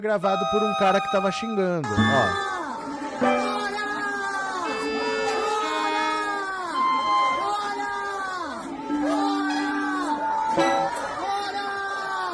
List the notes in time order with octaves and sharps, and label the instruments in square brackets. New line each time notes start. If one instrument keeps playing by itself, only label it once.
[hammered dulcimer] E5 [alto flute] G5 [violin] D#6
[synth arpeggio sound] G#2 A3 A#3 [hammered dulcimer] F#4 G#4 A#4 [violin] A6
[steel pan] B3 D5 G5
[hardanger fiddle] A4
D#4
[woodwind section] C6
[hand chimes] D4
[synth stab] G#5
[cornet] A5
[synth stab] E3 E4 B6 [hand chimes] C#5 G5